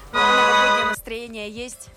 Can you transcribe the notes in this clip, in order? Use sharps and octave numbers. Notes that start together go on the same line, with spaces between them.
G#3 B4 C#5 B5 D#6